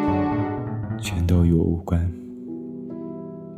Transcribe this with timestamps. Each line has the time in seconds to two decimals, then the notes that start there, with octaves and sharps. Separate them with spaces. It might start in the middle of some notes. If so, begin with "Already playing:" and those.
Already playing: D3 G#3 D4 F#4
0.08 F#2
0.31 A2
0.38 G#2
0.57 B2
0.67 A2
0.83 G#2
0.90 A2
1.05 G#2
1.12 F#2
1.34 G#2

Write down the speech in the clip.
全都与我无关。